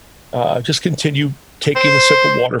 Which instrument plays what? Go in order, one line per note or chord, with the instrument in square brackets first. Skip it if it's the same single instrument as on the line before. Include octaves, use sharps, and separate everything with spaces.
[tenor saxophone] C5